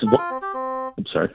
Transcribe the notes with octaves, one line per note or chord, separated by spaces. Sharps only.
A4
F4
C4
G4
C4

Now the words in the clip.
I'm sorry.